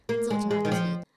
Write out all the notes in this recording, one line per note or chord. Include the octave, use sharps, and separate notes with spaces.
A#3
G#3
G#3
D#3
F3